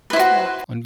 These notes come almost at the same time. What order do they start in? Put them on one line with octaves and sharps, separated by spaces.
B4 E4 C5 F#4